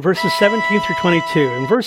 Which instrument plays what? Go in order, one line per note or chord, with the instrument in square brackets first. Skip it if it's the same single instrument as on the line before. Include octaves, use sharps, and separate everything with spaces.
[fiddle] E5 B5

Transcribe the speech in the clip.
verses 17 through 22. In verse